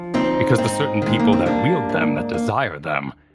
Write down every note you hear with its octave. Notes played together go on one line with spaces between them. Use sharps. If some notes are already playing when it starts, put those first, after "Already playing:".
Already playing: F3
D2 C4 D#4
G#2 C4 D#4
D#3 G#3
A#3
C4
G3 A#3 D4
G#2
A#3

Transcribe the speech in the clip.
Because the certain people that wield them, that desire them,